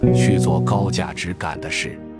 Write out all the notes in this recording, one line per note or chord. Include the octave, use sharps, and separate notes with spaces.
B2 F#3